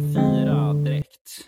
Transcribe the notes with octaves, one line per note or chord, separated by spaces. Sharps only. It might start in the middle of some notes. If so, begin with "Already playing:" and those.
Already playing: D3
F3 G#3 C4
D3